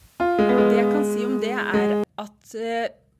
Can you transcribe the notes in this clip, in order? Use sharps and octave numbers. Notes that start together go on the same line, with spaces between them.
F4
G#3
B3
G#3
G#3